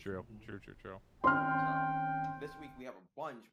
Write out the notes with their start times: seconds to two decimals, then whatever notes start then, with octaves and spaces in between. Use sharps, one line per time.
1.24 D#3 C4 C#4 G5 C6 F6